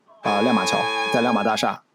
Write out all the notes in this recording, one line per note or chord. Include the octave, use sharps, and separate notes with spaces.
A2 G#5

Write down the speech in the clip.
呃亮马桥，在亮马大厦。